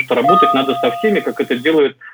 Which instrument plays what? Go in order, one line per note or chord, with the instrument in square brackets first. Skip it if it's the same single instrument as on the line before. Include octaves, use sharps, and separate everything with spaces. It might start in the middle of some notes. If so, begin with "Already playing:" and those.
[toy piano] F5 D#6